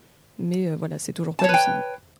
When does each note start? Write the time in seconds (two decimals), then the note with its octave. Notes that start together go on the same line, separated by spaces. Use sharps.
1.39 A5
1.44 C#5
1.49 B4
1.54 G5